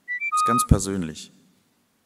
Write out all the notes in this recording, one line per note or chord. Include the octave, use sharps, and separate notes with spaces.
B6
D7
D#6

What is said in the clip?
Das ist ganz persönlich.